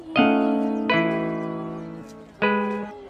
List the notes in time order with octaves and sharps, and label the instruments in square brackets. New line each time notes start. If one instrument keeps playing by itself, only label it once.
[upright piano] A3 C#4 D#4 [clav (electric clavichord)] D#5 F5 F#5
[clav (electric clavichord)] E3 E4 B4
G#3 B4